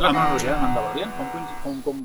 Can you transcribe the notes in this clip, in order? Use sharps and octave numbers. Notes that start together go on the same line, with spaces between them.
E2 E3 D4 F#5 A#6 C7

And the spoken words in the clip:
la amb- cronologia de Mandalorian? Com, com, com,